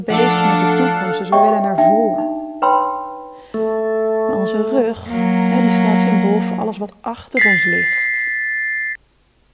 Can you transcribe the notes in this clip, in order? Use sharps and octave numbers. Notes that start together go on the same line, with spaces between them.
F3 A3 D4 A4 F5 F#5
G4 C#5 D#5 E5 G5 C#6
D4 D#4 E5 G5
D#4
B4 C#5 G5 B5 C6 E6
A3
F#3 A#3
A6 B6 C7